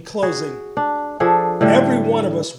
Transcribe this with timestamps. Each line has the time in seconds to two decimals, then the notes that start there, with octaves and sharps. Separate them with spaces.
0.23 F#4 G#4
0.77 D4
1.20 F3 D4 G#4 A4
1.61 A2 D3 G3